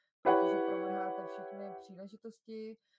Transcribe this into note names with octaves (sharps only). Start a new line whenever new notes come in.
E4 G4 B4 C#5 F#5